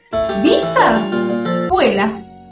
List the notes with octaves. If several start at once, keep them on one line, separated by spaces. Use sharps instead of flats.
A3 E4
A3 G4
A3 G4
E3 E4
D4 F4
G3
A#2 F4
A#2
F3 A4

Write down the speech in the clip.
Visa vuela,